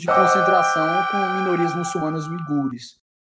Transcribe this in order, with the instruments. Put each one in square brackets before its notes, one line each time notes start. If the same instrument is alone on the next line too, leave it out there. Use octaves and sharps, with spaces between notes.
[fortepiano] C5 D#5 F#5 [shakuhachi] G5 [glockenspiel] D6 E6 F#6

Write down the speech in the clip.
de concentração com minorias muçulmanas uigures.